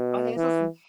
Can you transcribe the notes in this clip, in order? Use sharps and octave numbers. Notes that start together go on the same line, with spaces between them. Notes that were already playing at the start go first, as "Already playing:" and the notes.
Already playing: B2
E3